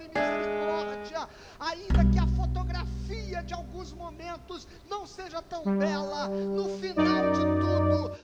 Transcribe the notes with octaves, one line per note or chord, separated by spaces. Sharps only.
G#3 D4 G#4 E5
B1 G3
G3
F#2 D#4 D5